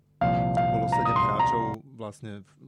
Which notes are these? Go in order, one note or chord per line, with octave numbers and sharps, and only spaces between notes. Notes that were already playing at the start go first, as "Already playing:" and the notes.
C2 A#2 F3 F5
F5
A#5
D#6
C6
A#5